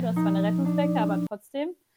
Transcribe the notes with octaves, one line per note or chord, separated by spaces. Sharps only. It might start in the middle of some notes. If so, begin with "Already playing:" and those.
Already playing: A#2 F3
D#4
D4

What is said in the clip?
Du hast zwar eine Rettungsdecke, aber trotzdem,